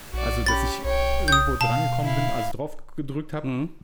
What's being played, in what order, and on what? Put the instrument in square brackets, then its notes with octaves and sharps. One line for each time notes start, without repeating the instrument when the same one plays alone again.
[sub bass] A#1 [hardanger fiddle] F#4 D5
[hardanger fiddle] C#4 G4 [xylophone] B5 A6
[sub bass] B1 [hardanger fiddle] C#5 G5
[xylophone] D#6 G6
[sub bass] B2 [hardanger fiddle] F5 [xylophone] A5
[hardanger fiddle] E4 F5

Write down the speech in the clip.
also dass ich irgendwo drangekommen bin, also drauf gedrückt habe,